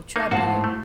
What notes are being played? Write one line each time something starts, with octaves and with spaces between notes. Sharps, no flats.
A#3 D#4
G#2 A#3 F#4 C5 F5 F#5 A5
A2
A3